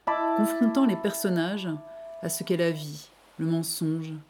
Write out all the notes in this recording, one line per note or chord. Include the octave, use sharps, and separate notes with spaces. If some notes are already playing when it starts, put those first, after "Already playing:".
E4 A5 B5 D6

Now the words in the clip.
confrontant les personnages à ce qu'est la vie, le mensonge,